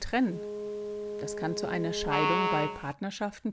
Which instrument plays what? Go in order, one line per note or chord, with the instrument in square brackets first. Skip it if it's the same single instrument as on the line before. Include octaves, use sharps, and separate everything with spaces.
[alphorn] G#3
[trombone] F#3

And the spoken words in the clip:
trennen. Das kann zu einer Scheidung bei Partnerschaften